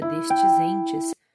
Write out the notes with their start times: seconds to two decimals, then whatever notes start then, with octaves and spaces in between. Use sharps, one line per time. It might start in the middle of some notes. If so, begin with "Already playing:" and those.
0.02 E4
0.30 G5